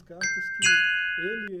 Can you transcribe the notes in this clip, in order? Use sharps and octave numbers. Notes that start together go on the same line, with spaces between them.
G6 C7
F#6 G#6 C7 D#7 F7 F#7